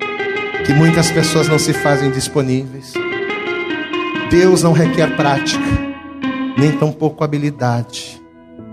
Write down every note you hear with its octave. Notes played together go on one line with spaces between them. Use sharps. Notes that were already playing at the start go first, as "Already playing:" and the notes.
G#4
G4
G#4
G4
G4
G4
G#4
G4
D#4
F4
G4
F4
G4
G#4
F4
D#4
F4
D#4
C4
D#4
D#4
D#4
C#4
C4
C#4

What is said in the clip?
que muitas pessoas não se fazem disponíveis. Deus não requer prática, nem tampouco habilidade.